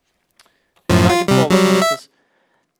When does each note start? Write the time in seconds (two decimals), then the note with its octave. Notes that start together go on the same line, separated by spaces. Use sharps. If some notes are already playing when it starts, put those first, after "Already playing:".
0.89 F#2 A2 F3
1.10 F4
1.28 C3 G3
1.50 F#3 G3
1.82 E5